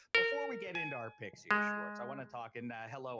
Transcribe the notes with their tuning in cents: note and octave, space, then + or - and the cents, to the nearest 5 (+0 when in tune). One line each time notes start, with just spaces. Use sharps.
A#4 -20
G#5 +25
G#3 +0